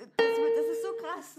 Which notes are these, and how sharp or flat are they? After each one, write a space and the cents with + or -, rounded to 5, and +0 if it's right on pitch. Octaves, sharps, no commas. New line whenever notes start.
A#4 -30